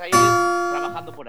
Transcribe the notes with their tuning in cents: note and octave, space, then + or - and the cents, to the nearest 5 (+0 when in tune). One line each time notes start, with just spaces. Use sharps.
F4 +0 C#5 +45